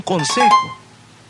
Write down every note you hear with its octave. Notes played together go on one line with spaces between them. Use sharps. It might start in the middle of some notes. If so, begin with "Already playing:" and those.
A5
C#6
G#5
C6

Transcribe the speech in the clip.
consejo,